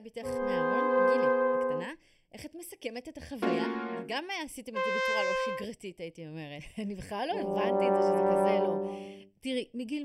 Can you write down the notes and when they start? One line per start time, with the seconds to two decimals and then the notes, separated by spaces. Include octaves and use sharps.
0.23 B3 G#4 C5
3.42 A3 A#3 C#4 F4 F#4 A#4
4.76 C5
7.32 G2 F#3 G3